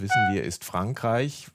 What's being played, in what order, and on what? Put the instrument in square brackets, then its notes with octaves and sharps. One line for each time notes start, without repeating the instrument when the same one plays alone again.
[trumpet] F#5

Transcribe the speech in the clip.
wissen wir, ist Frankreich,